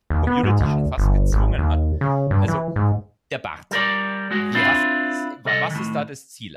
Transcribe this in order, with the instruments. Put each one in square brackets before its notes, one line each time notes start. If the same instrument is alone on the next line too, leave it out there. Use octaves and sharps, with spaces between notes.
[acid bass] D#2
B3
G#2
D2
G1
G#1
D#2
C#3
G2
E3
G#2
[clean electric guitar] G3 A#4 D5
G#3 F#4
C4 D4 E4 F4
C2 A4 D#5
A2 D#3